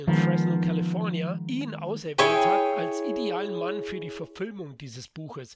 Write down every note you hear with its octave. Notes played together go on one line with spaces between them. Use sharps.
D#3 F3 G#3 B3
E4 G#4 C#5 G5